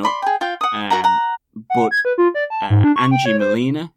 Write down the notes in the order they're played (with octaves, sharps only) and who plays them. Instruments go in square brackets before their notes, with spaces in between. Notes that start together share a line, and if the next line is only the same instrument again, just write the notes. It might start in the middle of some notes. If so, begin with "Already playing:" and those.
[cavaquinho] D5 B5 C6
G#4 G5
F4 F5 G5
F#5 D#6
F#4 A#4 F#5 A#5
F#5 A#5
[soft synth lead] F#5
G#6
B4
F4
D5
A5
G#2
D4
C#6
G5
C#5
C5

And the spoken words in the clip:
up, um, but uh, Angie Molina,